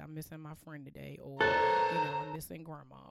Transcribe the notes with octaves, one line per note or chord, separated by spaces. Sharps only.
A4 C5 C#5 A#5 F#6